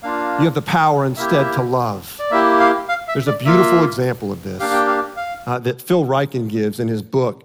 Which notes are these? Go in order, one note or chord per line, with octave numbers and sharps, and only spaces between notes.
A#3 D4 F4 F5
A#3 E4 G4 E5
D5
A#3 E4 G4 E5
F5
F5
E5
D5
A#3 F4 E5
A#3 D4 G4 F5
G5
F5
F5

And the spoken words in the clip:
You have the power instead to love. There's a beautiful example of this uh, that Phil Ryken gives in his book.